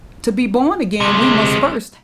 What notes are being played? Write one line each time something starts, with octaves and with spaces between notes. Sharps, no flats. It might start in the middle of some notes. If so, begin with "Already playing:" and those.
C3 G#3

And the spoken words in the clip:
to be born again, we must first